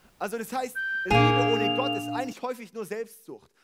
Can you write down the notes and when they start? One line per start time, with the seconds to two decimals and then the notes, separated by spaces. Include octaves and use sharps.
0.75 G6
1.10 A#2 A#3 D4 G#4 F5 F7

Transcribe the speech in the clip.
Also das heißt, Liebe ohne Gott ist eigentlich häufig nur Selbstsucht.